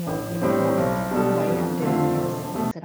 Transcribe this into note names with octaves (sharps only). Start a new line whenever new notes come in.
A1
A2 G3 C4
B1
B2 G3 D4 A4
F2
D3 A3 C4 F4
E1
B2 A3